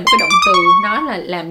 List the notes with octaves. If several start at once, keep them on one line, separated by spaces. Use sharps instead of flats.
C6
D7
D6
D#6
C#6